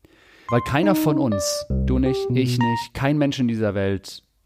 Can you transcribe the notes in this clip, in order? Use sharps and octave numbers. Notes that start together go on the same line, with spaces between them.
C6
D#4
D5
C2
G4
B2
A#5